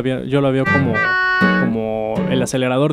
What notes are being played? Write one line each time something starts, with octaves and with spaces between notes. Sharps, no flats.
G2 D3 F3 G4
G4
F#4
F#3 A#3 D#4 G#4 B4
D#2 D3 F#3